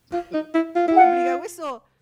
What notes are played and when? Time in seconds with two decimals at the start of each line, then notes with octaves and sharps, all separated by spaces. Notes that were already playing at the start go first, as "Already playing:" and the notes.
0.13 F4
0.34 D#4
0.54 E4
0.75 F4
0.88 E4
0.96 F#5
0.99 F4